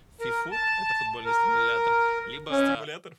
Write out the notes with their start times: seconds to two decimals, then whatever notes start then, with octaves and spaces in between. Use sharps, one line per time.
0.21 A#4
0.52 A5
1.25 A#4
2.51 C#4